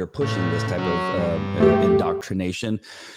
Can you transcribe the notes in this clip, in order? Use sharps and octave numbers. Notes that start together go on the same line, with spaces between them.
A2 C#3
F#3 C#4
G2
A3 G4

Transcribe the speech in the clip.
are pushing this type of uh, uh, indoctrination